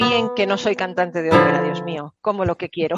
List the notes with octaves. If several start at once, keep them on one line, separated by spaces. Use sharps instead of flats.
B3
D3 F3 E4 B4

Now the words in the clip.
bien que no soy cantante de ópera, Dios mío, como lo que quiero.